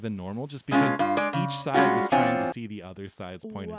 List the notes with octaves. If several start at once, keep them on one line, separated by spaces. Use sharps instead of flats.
B2 G#3 C#4 F4
G2 F4
G#3 D5
C#3
G3 G#3 C#4 F4 F#4
E2 C4 D4 F4 C#5 G#5